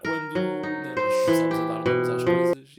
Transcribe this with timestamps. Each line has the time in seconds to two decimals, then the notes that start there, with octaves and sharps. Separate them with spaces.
0.05 A#4
0.35 F#3
0.63 D#4
0.97 C5
1.28 E3
1.51 G4
1.86 B2
2.27 F3